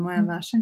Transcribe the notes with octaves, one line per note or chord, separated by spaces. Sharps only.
G#3